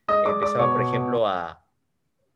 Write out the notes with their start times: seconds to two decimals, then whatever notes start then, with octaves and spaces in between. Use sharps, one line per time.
0.08 G#3 D#5 D#6
0.25 G#3 D5 D6
0.42 G#3 D5 D6
0.59 B2 C#5 C#6
0.76 B2
0.93 B2